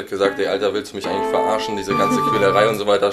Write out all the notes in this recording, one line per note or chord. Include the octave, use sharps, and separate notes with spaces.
C#4
A3 C4 E4 G#4 A4
D3 B3 A4 D6
C3 G3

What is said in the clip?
und gesagt, ey Alter, willst du mich eigentlich verarschen, diese ganze Quälerei und so weiter,